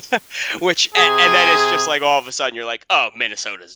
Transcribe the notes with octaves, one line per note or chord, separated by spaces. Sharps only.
C3 G#4